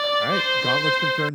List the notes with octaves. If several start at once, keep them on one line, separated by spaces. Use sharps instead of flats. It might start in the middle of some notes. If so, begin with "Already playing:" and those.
Already playing: D5
C5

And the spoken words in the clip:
All right. Gauntlet's been thrown